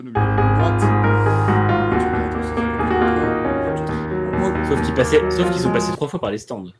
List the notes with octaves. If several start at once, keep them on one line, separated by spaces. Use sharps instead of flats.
G#1 G#4
G#1 G#4
G#1 F4
G#2 G#4
G#2 A#4
D#3 G#4
G#2 F#4
G#2 F4
D#2 F#4
D#2
A#3
A#3
D#2 G#4
F#4
A#3 F4
D#2 D#4
D#2 C#4
D#3
D#2
F#3
D#2
D#2
D#2
A#3
F#3
F3 F4
G#3